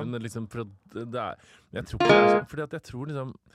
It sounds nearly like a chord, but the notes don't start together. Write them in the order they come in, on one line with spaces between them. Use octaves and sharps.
F4 A#3 G#3